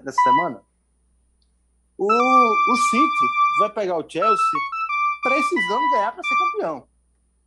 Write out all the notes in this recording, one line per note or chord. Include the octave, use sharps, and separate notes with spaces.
B5
E6
D6
E6
E6
C#6
E6
D6
D6
B5
D6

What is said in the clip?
dessa semana, o, o City vai pegar o Chelsea precisando ganhar para ser campeão.